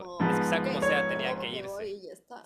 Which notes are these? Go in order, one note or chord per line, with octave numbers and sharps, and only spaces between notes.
G#2 F3 B3
C#5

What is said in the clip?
como, Es que sea como "Ok, sea, tenía robo, que irse. y ya está.